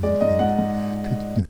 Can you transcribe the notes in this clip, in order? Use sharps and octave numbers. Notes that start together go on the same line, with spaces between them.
G#3 D5
G#2 D#5
G#2 F#5
G#2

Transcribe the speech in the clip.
энэ энэ тэд нэг